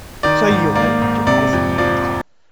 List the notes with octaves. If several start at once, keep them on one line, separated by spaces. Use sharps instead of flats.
D#3 D5
G#2
A#3 D5
G#2
C3 D5
F2
F3 D5